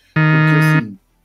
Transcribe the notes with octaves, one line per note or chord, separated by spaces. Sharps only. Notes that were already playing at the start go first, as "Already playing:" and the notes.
D#3